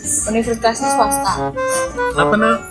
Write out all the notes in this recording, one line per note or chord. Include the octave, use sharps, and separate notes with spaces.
C#4
C#3
C5
B4
D3
D5